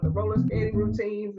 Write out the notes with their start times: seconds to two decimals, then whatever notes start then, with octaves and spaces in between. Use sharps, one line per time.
0.02 F2 D#3
0.14 F#2
0.35 C3 F3 B3 C4
0.51 E1 D2 A#2 E3
0.72 E1 G#2 A3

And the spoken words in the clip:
the roller skating routines,